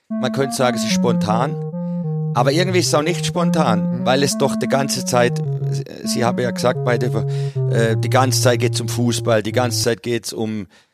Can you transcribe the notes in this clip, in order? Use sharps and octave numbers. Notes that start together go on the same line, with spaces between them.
A3
A#3
A#3
A3
F#3
F3
F3
D#3
F3
D#3
C#3
C#3
A#2
C3
D#3
F3
F3
F#3
A3
A3
A#3
A3
F#3
F3
D#3
C#3
C#3
A3
F#3
F#3
F3
C#3
C3
A#2
A2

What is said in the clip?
man könnte sagen, es ist spontan, aber irgendwie ist es auch nicht spontan, weil es doch die ganze Zeit, äh, Sie haben ja gesagt, beide, äh, die ganze Zeit geht es um Fußball, die ganze Zeit geht es um